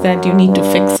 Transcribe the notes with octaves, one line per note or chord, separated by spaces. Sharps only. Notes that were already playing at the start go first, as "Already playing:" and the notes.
Already playing: F#2
G2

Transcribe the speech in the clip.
that you need to fix